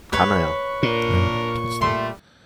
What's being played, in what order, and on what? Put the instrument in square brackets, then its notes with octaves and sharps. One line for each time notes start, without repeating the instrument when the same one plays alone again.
[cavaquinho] B4 C#5 [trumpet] C#6
[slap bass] A#2 [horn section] D4 A#4
[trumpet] G3 [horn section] A3 [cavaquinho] C6